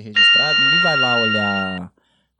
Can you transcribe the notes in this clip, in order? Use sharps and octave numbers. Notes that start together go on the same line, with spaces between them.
F6 A#6 F7